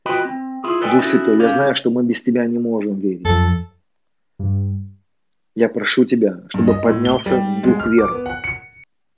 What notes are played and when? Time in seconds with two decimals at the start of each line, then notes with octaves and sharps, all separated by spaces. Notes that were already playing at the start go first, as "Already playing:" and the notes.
0.06 F4 F#4 B4 D#5 G5 B5
0.25 C4
0.64 E4 F4 G#4
0.81 A4 B4 D5 D#5 G5 G#5
0.98 C#4 D#4 E4 F#4 A4 E5
1.39 C#4 G4 G#4 D5 F5
3.25 F2 F3 F#3 A4
4.39 G2
6.54 G2
6.67 D#5
6.85 A2
7.05 G7
7.26 G3
7.63 G#3
7.80 F6
7.98 D6
8.11 B3
8.26 F#5
8.44 C#7